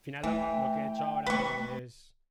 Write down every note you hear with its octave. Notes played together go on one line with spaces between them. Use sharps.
E3 A3 G5
A3 A#3 B4 C#6